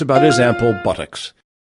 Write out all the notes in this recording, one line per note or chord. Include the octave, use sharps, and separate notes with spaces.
F4 F5
F6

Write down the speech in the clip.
about his ample buttocks.